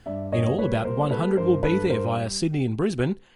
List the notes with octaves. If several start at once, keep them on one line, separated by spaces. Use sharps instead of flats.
G2 D5 E5
A#3 C#5 D#5
G3 B4 C#5
A#3 A#4 C5
G3 A4 B4
G2 A#4 C5
G2 A4 B4
G3 A#4 C5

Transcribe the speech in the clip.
In all, about 100 will be there via Sydney and Brisbane,